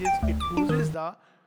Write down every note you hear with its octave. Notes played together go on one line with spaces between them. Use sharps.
G5
D2
D6
D4
D#3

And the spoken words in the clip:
is it loses the